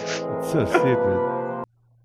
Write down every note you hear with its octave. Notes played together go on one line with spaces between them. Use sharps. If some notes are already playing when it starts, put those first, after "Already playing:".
Already playing: A2 E3 G#3 C4
A#4
C3 F3 A#3 B4
C5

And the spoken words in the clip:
it's so stupid.